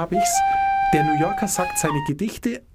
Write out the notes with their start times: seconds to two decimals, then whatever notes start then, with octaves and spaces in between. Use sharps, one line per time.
0.14 F5
0.34 G5
1.56 G#5
1.86 D6
1.90 A#5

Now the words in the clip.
habe ich's, der New Yorker sagt, seine Gedichte